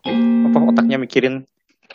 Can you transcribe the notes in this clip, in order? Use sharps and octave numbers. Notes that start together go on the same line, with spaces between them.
A#3 G4 C5 G#5